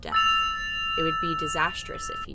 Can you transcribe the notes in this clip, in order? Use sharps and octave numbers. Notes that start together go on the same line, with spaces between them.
E6 A6 F7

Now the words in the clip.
death. It would be disastrous if he